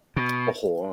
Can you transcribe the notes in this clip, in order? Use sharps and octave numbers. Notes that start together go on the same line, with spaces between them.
B2